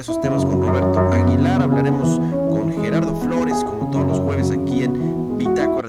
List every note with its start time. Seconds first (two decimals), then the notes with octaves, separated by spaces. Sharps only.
0.08 E4
0.23 C#3
0.38 F#2
0.53 F#3
0.67 F#2
0.82 F#2
0.97 F#2
1.12 B3
1.27 C#3
1.42 B3
1.57 C#3
1.72 G#4
1.87 B3
2.02 E3
2.17 E3
2.32 C#4
2.47 E3
2.62 E3
2.77 G#3
2.91 E3
3.06 G#4
3.21 B3
3.37 G#4
3.51 G#4
3.66 G#4
3.81 C#3
3.96 F#2
4.11 F#2
4.26 C#3
4.41 F#3
4.55 C#3
4.71 B3
4.86 F#4
5.00 E3
5.15 B3
5.30 G#3
5.45 F#4
5.60 E4